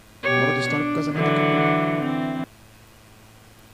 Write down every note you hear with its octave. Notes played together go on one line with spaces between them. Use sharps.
B2 G4 C#5
D4
D3 E3 F#3
E3 C4